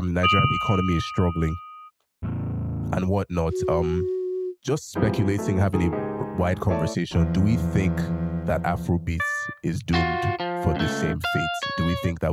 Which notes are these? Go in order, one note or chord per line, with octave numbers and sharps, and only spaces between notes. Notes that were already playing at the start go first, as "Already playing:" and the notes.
D#6 D7 F7 F#7
E2 A2 C#3
F#4
F2 G#2 E3 F3 G3
E3 F#3 A3
A#2 D#3 G#4 A4
C#2 G#2 G#3 D#4 G4
A3 E4 C#5 D5 A5
E2 F3
D5
F4 F#4
F3
C#2 A3
F5
C#5